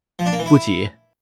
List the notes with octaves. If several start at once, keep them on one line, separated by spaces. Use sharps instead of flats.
F3
D4
A#3
E3
E4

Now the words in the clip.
不急，